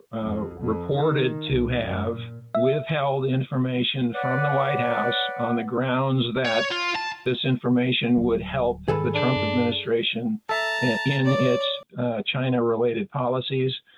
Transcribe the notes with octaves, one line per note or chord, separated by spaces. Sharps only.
F2
F2
D#3
C2
F#2
A#2
E5
B4 C#5 D5 F#5
C#5
F4
A5
D1 F#3 G3
G#2 D#3 G#4 A4 B4
D4
G2
A4 E5 A5 A#5 A6
C#5 D5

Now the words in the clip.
reported to have withheld information from the White House on the grounds that this information would help the Trump administration in its uh, China related policies.